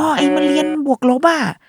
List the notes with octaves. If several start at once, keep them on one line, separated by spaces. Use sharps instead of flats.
F#3